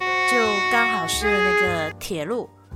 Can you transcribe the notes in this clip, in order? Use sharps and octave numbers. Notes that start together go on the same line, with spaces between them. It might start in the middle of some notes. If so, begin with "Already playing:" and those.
Already playing: F#4
G#4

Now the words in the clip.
就刚好是那个铁路，